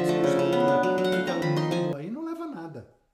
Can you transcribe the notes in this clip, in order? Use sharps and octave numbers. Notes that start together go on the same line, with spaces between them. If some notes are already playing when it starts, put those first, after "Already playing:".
Already playing: D3 F3 E5
A3
C#3
C#3
B3
D4
F#3
F#3
F#5
A3 F5
C4 A#5
F3 B5
D#4 C6
F3 G#5